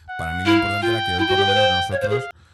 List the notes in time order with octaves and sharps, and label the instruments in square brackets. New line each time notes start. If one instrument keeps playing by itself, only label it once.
[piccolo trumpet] F#5
[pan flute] E4 [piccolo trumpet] F5
[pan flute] F4 [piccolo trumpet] G5
[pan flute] E4 [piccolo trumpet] G5
[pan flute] F#4
G4
B4
C5
[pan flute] C#5 [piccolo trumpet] F5
[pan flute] C5
G#4